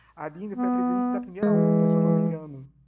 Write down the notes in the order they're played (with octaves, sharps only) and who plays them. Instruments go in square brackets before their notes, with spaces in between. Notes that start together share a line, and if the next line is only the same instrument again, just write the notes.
[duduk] B3
[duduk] E3 [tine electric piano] G#3